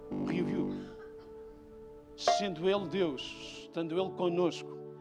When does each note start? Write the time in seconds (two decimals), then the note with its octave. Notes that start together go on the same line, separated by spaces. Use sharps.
0.11 G1
2.28 D#5 F5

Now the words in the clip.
um review. Sendo Ele Deus, estando Ele conosco,